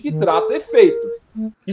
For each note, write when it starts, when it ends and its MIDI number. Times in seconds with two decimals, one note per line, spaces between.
0.09 0.23 51
0.30 0.57 69
0.69 1.13 70
1.35 1.46 57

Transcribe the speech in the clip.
que trata efeito. Que